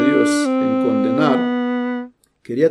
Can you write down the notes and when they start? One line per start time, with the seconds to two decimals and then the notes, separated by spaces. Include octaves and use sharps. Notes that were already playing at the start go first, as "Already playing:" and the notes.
Already playing: D4
0.45 C4
1.26 B3